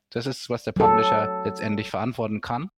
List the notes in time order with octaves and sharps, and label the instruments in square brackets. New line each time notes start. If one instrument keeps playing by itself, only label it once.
[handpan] F#3 A4